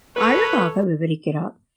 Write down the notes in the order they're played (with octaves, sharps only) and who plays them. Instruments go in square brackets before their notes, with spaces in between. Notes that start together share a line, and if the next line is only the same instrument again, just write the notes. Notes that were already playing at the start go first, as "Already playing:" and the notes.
[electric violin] A4 C#5 [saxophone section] B4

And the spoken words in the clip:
அழகாக விவரிக்கிறார்.